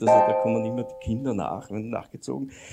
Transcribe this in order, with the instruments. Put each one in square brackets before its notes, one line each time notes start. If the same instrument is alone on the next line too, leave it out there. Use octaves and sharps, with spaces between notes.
[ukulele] C5 D#5 G5 A5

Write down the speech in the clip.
Also da kommen immer die Kinder nach, wenn nachgezogen.